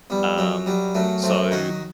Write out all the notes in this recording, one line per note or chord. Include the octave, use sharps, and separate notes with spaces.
E2 G3
F#2 F#3
F#3 G3
F#2 F#3 A3
F#3 A3 C4
D#3 D#4 F#4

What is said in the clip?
Um, so